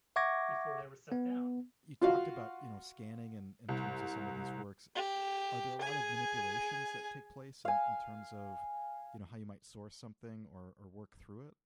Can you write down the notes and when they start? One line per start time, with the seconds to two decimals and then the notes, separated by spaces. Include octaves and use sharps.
0.16 E5 F#5 C#6 D6 G#6 A#6
1.12 B3
2.01 F4 F#4 F5
3.69 C2
4.95 G4
5.81 G#4 G#5
7.65 F5 G#5